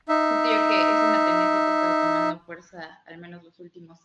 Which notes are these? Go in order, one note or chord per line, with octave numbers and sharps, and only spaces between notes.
D#4 E5